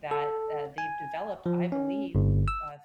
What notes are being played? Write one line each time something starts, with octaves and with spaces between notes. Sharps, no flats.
A4
G#5
F3
C#4
G1
E6